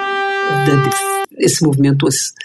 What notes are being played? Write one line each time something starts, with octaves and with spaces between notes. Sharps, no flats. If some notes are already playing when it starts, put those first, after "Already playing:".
Already playing: G4
G4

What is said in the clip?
da, esse movimento,